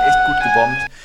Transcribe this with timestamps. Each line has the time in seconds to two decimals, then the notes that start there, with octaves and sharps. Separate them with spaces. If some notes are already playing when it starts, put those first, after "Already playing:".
Already playing: F#5
0.44 G#5